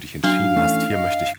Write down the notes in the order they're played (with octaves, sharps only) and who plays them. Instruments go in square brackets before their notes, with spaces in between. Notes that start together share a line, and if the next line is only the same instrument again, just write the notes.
[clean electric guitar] F#3 [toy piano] D4 [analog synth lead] F5
[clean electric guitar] E3 A3 C#4
D#5